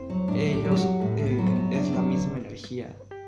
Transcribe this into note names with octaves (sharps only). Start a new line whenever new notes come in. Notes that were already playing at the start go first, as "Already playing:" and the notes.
Already playing: C4
F#3
A2 D4
A2
G4
F#3
G4
F#4
F#3
A2
A2
B3
F#3
B3
F#3
E2 D4
F#3
D3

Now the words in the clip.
ellos eh, es la misma energía,